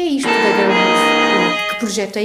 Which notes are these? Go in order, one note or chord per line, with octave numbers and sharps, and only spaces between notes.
E3 A#3 A4
G#4 D#5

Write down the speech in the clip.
é isto da Girl Move? O, que projeto é